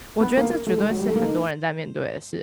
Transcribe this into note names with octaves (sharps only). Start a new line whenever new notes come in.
B3
A#3
A3
G#3
F#3
G3
A3
A#3
D#4